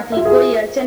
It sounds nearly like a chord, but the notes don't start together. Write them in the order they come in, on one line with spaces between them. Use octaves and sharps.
E5 F4 F#4 G#4